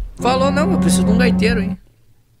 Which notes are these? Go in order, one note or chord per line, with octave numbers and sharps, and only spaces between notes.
G1 C#2 F3 F#3 C4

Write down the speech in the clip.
falou, não, eu preciso de um gaiteiro, hein?